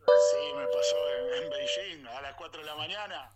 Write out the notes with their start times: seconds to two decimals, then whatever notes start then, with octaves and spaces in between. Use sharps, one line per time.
0.08 B4 D5